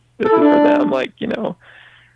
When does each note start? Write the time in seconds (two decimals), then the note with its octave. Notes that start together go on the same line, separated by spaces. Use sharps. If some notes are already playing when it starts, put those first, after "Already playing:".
0.25 A4
0.32 E4
0.40 D4